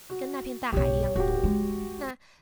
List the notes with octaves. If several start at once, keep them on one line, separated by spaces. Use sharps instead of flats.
F#4
B1 G2 G4 C#5
D1 F#4 G4
G#3